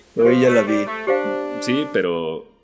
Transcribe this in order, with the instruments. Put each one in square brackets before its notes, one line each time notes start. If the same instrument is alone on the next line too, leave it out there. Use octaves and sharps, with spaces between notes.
[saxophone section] E3
[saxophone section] F3 [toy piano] G4 C5 F5
[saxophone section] A3
G3
A3
[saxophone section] D4 [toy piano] G4 C5 F5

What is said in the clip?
Hoy ya la vi. Sí, pero.